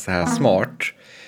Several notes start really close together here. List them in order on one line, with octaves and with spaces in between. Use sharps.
E3 B3 A#3